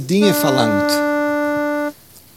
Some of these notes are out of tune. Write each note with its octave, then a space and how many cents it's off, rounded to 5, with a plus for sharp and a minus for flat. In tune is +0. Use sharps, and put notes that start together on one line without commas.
D4 +5